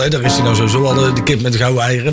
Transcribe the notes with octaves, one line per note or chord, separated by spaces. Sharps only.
F#2 C#3 F3 A3 F5
B5
B5
B5
F2 D3 G3 C4 D#6